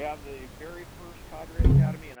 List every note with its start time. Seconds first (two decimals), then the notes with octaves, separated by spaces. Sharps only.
1.59 B3
1.64 C4
1.70 C#3
1.75 F#3